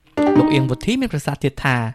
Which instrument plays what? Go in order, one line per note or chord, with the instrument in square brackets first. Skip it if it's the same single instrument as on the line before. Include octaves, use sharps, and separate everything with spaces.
[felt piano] D4
G4
D#4